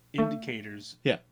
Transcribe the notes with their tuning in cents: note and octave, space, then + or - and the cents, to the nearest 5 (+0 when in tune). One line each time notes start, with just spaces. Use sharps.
A3 +30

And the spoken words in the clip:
indicators Yeah.